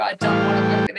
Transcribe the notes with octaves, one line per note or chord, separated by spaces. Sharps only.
A2 E3 G3 F5
G5
G5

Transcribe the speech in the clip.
I don't want to work with